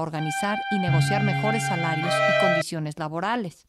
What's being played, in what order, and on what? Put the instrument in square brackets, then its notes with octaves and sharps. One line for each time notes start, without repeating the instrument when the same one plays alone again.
[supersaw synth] G5
[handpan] C#3 [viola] F5
[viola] D#5 E5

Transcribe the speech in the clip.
organizar y negociar mejores salarios y condiciones laborales.